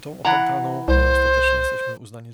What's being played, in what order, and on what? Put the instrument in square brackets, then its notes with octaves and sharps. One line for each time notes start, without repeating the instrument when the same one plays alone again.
[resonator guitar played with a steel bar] E3 F#5 A#5
[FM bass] C2 [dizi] C5